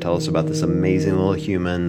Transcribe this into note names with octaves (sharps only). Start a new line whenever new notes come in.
D#3